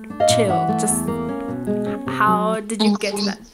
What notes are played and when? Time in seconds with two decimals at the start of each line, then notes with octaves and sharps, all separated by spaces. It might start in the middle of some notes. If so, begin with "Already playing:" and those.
Already playing: A3
0.10 D4
0.20 D#5 F5
0.29 A#2
0.49 E3 E5 F#5
0.68 A3
0.89 E2
1.08 A#3
1.29 C#4
1.48 B2
1.67 G#3
1.86 C#4
2.06 C3
2.27 F#3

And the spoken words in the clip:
chill. Just how did you get to that mm-hmm.